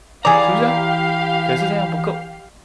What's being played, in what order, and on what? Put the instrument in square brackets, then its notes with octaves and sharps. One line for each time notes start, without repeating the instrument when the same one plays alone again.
[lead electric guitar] E3 A#5 [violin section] G4 F5 [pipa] G#4 D5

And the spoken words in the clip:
是不是？可是这样不够。